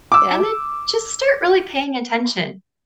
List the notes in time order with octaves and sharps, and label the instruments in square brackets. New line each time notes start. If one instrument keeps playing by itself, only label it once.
[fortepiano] D6 E6